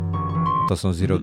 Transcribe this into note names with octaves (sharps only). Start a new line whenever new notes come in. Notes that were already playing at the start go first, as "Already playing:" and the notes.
Already playing: F#2 E3
G1 C#6
C#6
E3
C6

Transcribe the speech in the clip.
To są zero mhm.